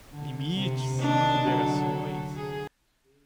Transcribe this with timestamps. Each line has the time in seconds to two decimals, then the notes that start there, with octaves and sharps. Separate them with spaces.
0.12 D3
0.56 C3
0.99 D#3 D4 D#5
1.46 D3 F#3 A4
2.37 G#4